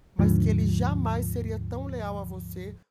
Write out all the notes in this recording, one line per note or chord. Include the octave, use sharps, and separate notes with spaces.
D#2 G#2 D3 F3